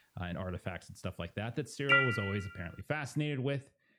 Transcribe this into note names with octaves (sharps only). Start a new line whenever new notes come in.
F6 B6 D7 F7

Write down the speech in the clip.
uh, and artifacts and stuff like that, that Cyril was always apparently fascinated with.